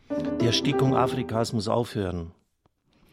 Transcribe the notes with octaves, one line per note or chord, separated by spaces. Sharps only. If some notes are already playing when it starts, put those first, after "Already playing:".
D4
E2
D4
C3 E4
C3
G4
E2 G4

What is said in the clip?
Die Erstickung Afrikas muss aufhören.